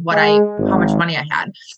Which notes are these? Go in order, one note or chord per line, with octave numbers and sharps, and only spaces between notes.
G#3
G#1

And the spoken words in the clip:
what I, how much money I had.